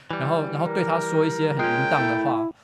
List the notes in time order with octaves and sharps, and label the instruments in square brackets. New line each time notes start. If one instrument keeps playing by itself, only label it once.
[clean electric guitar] E3 G3
[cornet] A#4
[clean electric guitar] G#3 C#4 [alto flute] F4 [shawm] G5
[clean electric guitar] A3 [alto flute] E4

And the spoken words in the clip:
然后然后对他说一些很淫荡的话，